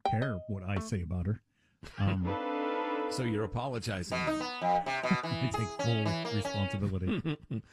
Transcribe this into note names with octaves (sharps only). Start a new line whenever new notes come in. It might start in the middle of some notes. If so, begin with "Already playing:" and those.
G5
D#5
A3
C4 D4 D#4 A4 B4 F5
B2
D#4
B3
F2
C3
B2
E3
G#4
C#4
E3
A#3
C#4